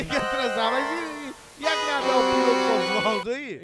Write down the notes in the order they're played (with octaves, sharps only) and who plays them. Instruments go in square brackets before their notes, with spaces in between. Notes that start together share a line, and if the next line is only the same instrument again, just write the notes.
[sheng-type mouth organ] C5 D#5 F#5 G5 E6 F#6
A3 A#4 D5 E5 B5 C6
[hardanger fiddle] G#4 [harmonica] B4 D#5
[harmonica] F#3 G3 [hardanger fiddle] C4 F#4
[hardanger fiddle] B4 C#6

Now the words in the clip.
Ele quer transar, mas e, e, e agradar o Piroco Osvaldo aí?